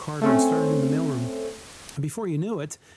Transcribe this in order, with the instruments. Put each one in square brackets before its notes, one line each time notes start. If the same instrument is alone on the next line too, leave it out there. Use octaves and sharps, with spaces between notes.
[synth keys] A3 C4 C#4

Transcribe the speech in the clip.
harder and started in the mailroom. And before you knew it,